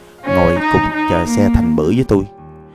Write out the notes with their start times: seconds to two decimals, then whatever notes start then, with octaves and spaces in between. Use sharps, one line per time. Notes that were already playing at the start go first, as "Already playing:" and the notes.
0.25 C#4
0.59 D#4
0.92 D#4
1.27 A#3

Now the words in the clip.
ngồi cùng chờ xe thành bữa với tôi.